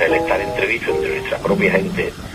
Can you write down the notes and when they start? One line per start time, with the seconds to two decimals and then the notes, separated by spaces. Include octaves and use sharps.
0.08 E4 B4 D#5 G#5
0.89 G4 A#4
1.47 F3 G3 G#3